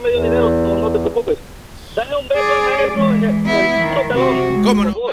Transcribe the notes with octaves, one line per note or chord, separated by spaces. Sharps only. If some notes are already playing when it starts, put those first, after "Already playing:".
E2
G#4 D5
E3 G#3
B3 E4
D#3
C3 F#4
G#3